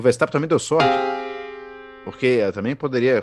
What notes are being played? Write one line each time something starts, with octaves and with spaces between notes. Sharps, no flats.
C4 G4 G#4 F5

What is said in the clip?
Verstappen também deu sorte, porque também poderia